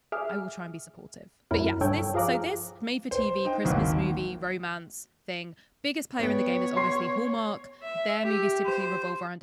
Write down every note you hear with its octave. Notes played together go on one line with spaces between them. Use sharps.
G#4 E5 D6 F6
F#2 F#3 E4 A#4
G2 A4 C#5 G5 G#6
F3 G#4 F5 A#5 D6 F#6
C5
D#4 G5
G#1 D#2 F#3 A#3 F#4
B3 C#5 D5 G5
C6 C7
E5
G4
C5